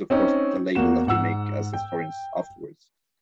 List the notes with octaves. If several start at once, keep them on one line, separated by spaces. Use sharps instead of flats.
C4 C#4 D#4
E2 A#3 F#4 E7
G#2 F#5 E6
G5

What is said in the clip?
of course the label that we make as historians afterwards.